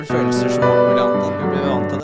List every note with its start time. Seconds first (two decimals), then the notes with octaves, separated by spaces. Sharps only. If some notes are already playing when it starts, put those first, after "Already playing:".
Already playing: A4
0.10 B2
0.36 G3
0.62 B2 B4 D5
0.88 G3
1.14 G2
1.40 D3 F#3
1.66 G2